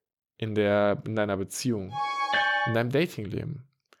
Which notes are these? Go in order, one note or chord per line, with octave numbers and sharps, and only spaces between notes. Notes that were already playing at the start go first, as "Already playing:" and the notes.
G#5 C#6
D5 G6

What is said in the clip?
in, der, in deiner Beziehung, in deinem Datingleben,